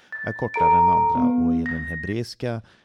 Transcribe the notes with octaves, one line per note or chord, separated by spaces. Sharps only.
A6
A4 A#5 D7
B3
A#6